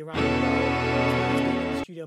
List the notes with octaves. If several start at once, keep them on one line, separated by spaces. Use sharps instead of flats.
E2 B2 C#4 A4